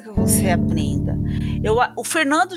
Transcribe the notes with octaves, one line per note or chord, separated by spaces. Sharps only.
D1 G2 A3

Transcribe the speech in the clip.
que você aprenda. Eu, o Fernando